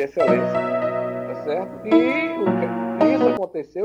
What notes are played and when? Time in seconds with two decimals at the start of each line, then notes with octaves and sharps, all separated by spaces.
0.20 E5
0.27 B2 F#3 D#5
0.55 E5
0.82 D#5
1.91 E4
2.46 A#2 F#3
3.01 D#4
3.21 B3